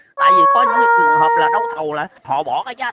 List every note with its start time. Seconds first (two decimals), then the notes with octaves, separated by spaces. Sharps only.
0.19 C#5
0.66 A#4